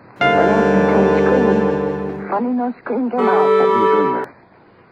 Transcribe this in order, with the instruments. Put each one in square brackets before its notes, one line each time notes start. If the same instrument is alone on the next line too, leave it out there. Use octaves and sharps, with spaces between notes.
[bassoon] D#2 [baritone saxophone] D3 [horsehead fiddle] G3 [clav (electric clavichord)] F5
[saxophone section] G3 A4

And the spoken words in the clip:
For an answer, I tried to scream. Funny, no scream came out. What were you doing there?